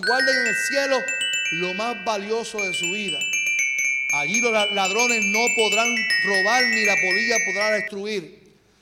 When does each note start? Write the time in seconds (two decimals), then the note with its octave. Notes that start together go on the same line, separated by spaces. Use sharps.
0.03 F#6
0.07 G6
0.20 A#6
0.33 B6
0.46 E7
1.08 E7
1.21 F#7
1.33 E7
1.45 D7
2.59 D7
2.74 F#7
2.83 E7
3.08 F#7
3.21 E7
3.33 D7
3.47 D7
3.59 C#7
3.79 C#7
3.85 D7
4.10 D7
4.34 D7
4.60 F#7
4.85 E7
4.99 D7
5.09 E7
5.22 D7
5.34 C#7
5.47 E7
5.59 F#7
5.72 E7
5.85 C#7
5.97 B6
6.10 A#6
6.34 A#6
6.54 C#7
6.60 B6
6.73 E7
6.85 D7
6.97 C#7
7.11 A#6
7.36 C#7
7.61 B6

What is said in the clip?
guarden en el cielo lo más valioso de su vida. Allí los ladrones no podrán robar ni la polilla podrá destruir.